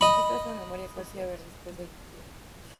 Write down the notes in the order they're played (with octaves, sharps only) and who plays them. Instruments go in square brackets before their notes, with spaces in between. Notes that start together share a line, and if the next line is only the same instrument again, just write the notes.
[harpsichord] D#5 B5